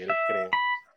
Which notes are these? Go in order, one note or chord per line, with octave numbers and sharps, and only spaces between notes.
E5
B5